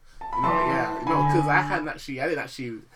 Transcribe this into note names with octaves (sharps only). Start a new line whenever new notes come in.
A5
B5
E3 A5 C6
D3 G#5 B5